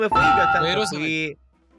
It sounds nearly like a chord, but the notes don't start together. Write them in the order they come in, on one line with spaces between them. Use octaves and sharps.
A5 E6 F6 G5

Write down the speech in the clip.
me fui, ¿cachai? Fui,